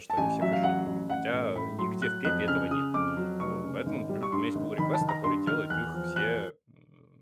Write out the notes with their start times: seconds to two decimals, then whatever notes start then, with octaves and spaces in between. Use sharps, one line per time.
0.10 A5
0.17 A1 G#5
0.41 F#3 E5
0.52 F5
0.63 A1 F#5
0.86 A1
1.10 A1 F#5
1.33 A2
1.55 A2 B5
1.79 F#3 C6
2.02 F#3 F#6
2.25 F2 F#6
2.48 C#3 F6
2.71 C#3 D#6
2.94 F2 D6
3.17 F#3
3.40 F1 C#6
3.63 C#3
3.86 G#1
4.09 G3
4.23 C#6
4.32 G2 C6
4.55 G#1
4.78 D#3 B5
4.94 A5
5.01 D#3
5.09 A#5
5.24 G2 C6
5.47 D#3 F6
5.70 E2 F#6
5.94 F3
6.16 E2 F#6